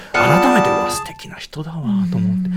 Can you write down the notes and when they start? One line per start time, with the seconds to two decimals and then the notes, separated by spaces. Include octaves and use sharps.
0.14 G3 B3 F4 G#4 F#5 A5